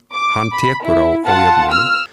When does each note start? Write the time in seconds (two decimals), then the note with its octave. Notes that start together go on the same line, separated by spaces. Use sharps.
0.13 D6
0.53 B5
0.84 E4
1.25 F4 F#5 A5
1.71 E6 F6